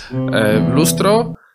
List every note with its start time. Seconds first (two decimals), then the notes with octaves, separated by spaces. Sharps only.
0.10 C3
0.49 E2 E3